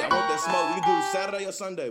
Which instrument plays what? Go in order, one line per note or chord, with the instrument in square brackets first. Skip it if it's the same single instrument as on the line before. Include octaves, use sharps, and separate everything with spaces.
[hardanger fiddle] A#4 [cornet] G5 [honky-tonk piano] B5 C#6 F#6
[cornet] E4 [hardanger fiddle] G#5 A5
[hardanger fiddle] G4 [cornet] G5 [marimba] G#5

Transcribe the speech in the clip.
Yeah, I want that smoke. We can do this Saturday or Sunday.